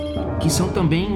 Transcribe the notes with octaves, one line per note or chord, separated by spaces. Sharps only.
F#2
A#2
F#2
C#3